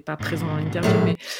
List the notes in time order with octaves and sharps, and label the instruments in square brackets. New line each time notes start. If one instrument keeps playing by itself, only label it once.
[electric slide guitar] G#2 B2 D3
[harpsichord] A#1 A3 [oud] A2 F#3 G3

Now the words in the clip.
pas présent dans l'interview, mais